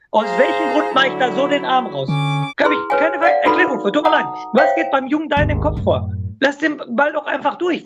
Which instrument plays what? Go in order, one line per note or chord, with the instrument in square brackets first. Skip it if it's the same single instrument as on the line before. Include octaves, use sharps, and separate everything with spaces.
[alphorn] G#4 [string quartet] C5 F5 A#5
[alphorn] D3 [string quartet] F#3 E4
[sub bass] D3 [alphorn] C#4 [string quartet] D6
[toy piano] E4 G#4 B4 C6
B4 C#5 G#5
D5 F5 F#5
D#4 F#4 A4 B4 B5
F#5 A5 A#5 D#6
C5 C#5 E5 F5 G5
[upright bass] G#1 D#2
F#2 A2